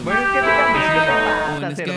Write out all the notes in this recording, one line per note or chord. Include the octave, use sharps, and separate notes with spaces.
G4
C3 E3 A3 E4
D#4
B2 F#3 A3 D#4